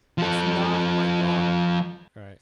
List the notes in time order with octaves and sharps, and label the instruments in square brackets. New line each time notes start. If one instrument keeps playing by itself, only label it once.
[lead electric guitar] F3 A4